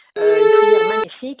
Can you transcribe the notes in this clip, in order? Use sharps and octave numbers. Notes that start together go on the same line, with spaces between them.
G#4 A4